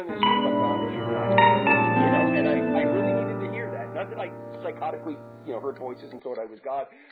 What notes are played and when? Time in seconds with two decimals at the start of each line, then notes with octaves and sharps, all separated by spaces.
0.09 G#3
0.23 B3 B5
0.37 D4
0.52 A2
0.67 F#3
0.81 A#3
0.95 A#2
1.09 A#2
1.24 G3
1.38 G#3 A#5
1.53 C#4
1.67 A#2 A5
1.81 F3
1.96 C4
2.10 E3
2.24 E3
2.39 A3
2.53 B3
2.67 D4
2.82 A#2
2.96 G3